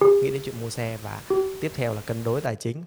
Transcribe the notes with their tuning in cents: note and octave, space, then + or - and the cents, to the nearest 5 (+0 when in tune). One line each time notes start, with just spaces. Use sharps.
G4 +45
G4 -40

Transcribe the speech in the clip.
nghĩ đến chuyện mua xe. Và tiếp theo là cân đối tài chính.